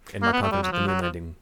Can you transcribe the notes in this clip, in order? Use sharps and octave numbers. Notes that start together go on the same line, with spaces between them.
A#3
B3
A3
G3
F#3
F3
F#3
F3